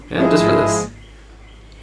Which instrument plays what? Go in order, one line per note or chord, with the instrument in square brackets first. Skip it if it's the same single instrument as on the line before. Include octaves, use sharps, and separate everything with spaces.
[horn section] F3 G#3 [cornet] E4